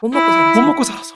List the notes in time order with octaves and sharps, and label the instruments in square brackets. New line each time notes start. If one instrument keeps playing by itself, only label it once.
[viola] E4